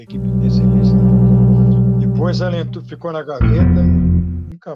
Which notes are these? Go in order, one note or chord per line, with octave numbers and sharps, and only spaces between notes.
B1 G3
A#1 A2
F1 E2 F3 B3